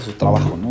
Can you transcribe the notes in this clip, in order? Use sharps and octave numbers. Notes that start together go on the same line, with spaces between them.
G1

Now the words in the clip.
su trabajo, ¿no?